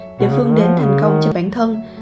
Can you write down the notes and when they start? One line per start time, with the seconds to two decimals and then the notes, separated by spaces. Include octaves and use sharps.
0.20 B2
0.30 C#3
0.41 C#3
0.51 D#3
0.61 F3
0.82 C#3
1.03 D#3